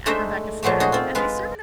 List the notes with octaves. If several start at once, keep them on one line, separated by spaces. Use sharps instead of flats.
G#3 A3 D4 D#4 C5 E5
A#2 F3 F#3 G#3 A3
D#4 F#4 G#4
C4 F4
G#3 F4 B4